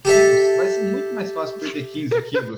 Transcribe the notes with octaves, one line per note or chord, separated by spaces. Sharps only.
G4 A4 E5